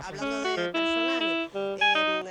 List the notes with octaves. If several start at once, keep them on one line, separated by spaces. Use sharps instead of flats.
C#4
F#4
F3
E4
E4
G3
G#5
D#4